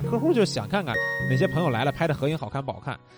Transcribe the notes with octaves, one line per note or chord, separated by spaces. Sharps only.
C#3 F3 A#4
A#4 C#5 A#6
C3 F#3